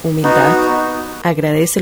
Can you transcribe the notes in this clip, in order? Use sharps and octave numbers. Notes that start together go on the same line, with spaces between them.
B3 D#4 F#4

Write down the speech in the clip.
humildad, agradece